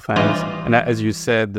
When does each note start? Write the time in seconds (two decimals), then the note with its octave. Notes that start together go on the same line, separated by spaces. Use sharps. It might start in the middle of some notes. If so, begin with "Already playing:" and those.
0.16 E3 G3 F4 D#5